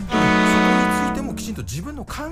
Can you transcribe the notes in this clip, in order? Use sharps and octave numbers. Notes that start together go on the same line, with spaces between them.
F#3 A3 B3 D#4